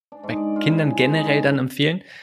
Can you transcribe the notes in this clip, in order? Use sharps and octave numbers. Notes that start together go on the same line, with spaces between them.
D4
G#2
D5
F4
E4
C#3
G#3
D#4
D3
G2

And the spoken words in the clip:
bei Kindern generell dann empfehlen,